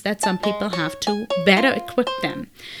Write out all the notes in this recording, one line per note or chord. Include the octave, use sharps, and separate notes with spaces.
A5
G#3
C#5
G#5
C#5
F4
C5